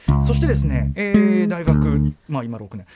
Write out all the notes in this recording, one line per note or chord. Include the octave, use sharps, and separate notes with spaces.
C#2
G#3
D2